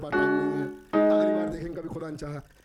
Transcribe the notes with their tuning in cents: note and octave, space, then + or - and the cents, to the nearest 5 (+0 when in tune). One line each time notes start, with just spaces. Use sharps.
G#3 +15 D4 -45 F#4 +0
G#3 +15 D#4 +10